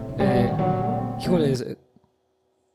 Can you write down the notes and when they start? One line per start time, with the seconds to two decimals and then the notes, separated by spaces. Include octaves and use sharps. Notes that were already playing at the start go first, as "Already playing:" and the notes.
Already playing: A2 C3
0.09 D3
0.20 G3
0.25 F#3
0.37 A#2 D#3 F#3
0.48 C3
0.59 A#2 D3 F#3
0.91 C4
1.25 C3 D#3 A#3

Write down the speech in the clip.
Eh, híjole,